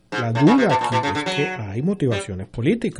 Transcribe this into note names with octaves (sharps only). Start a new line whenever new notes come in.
G#2
A2
A#2
C3
B2
A#2
B2
C#3
D3
F#3
G3